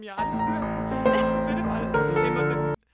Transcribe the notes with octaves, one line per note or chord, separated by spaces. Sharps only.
A1 A#5
A2
A#5
A2
A1
A2
C4
A2 C5
A1
C4
A2
A1
A2
D3 A#4
F3
A4
F3
D3
D3